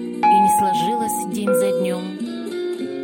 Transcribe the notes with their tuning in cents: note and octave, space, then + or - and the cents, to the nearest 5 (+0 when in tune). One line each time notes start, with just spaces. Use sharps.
G#5 +25
B4 +40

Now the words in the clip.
и не сложилось день за днем.